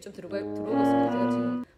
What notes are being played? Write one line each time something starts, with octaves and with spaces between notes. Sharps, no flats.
G#2
A#2 C#4
A#2 B3